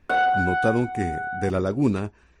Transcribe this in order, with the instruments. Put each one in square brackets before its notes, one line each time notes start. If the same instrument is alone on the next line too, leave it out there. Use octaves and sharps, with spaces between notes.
[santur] F#5